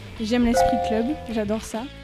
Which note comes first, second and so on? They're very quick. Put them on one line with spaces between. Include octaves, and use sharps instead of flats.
C5 F5 G5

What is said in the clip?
J'aime l'esprit club, j'adore ça.